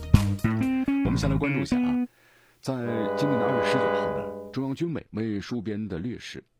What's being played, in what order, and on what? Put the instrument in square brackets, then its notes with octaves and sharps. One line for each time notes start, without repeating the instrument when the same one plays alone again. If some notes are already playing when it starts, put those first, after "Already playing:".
[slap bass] G2
A2
C4
C#4
A#1
G#1
C#3
B3
[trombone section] G2 G#3 B4